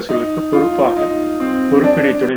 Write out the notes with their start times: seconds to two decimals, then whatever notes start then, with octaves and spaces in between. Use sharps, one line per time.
0.09 D#4
0.53 F4
0.97 D#4
1.40 C4
1.84 D4